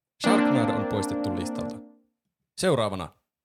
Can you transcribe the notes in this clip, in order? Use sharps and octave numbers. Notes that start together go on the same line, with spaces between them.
A#3 C4 D4